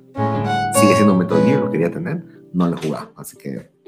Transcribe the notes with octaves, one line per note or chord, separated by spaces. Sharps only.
A2 G#3 C#4
F#5
A2 G#3 C#4 C#5
B2 G#3 C#4 B4